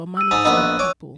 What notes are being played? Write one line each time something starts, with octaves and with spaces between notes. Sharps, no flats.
E6 D#7
G#2 D#4 A5 F7
A#1 B3 D#4 E6
F#6
C#5 G#5 D6